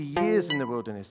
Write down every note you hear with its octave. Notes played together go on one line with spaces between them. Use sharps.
F3
B5